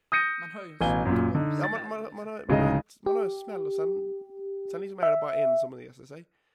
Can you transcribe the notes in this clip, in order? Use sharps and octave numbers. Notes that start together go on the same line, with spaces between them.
D#6 G6 A#6 C#7 D#7
A1 B2 F5 G#5 G7
F#2 A#2
D3 D#4
A6
D1 C#3 G#3 D#4 D#5
G4
E5